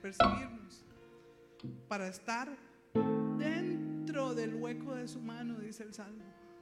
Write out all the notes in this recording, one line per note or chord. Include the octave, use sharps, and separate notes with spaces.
E5 C#6
D#3 A3 C4 A4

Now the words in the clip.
percibirnos, para estar dentro del hueco de su mano, dice el Salmo,